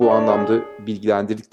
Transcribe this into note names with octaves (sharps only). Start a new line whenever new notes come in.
D4
C#5
D4
G#4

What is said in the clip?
bu anlamda bilgilendirdik